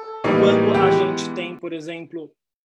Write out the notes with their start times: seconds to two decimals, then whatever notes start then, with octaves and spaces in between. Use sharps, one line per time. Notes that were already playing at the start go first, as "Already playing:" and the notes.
Already playing: A4
0.24 A2 E3 G3 A#3 D#4
0.74 E3 G#3 B3 G4 G5